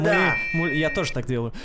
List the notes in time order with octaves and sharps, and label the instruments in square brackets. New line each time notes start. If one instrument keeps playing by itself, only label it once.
[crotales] A#6 D7 E7